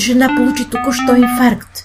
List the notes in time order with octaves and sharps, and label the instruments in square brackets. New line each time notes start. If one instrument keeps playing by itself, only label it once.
[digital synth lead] D4
B3
C4
B3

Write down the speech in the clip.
жена получи току-що инфаркт,